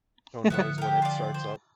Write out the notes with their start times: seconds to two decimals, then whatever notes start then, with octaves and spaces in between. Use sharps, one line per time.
0.50 D3 F3 B3 E5 F#5
0.78 G4 A#4
1.02 F4 D5
1.34 C5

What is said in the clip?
tone noise when it starts up.